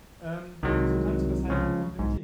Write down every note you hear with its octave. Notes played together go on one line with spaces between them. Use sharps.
C2 D#3 F#3 G#3
C#2 C#3 F3
B1 G#2